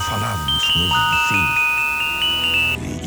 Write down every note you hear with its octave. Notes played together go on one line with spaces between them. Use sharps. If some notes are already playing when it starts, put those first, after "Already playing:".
Already playing: A#5 D#6 G6 F#7
G7
F7
F#7
A#5 D#6 F#6 F7
E7
D#7
D#7
E7
F7
F#7
F7
E7